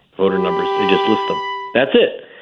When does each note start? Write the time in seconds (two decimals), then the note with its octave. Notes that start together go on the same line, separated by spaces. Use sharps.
0.25 G4 B5